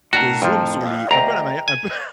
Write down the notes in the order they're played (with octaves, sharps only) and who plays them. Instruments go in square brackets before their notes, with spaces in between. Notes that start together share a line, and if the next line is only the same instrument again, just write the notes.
[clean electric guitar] A2 D4 A#4 [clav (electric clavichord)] F#4
[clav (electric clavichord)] F2 F3
[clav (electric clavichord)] D2 [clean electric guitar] D#5 G5 A#5
[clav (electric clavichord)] G#5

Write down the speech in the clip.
de zoom sur les. Un peu, à la manière, un, peu,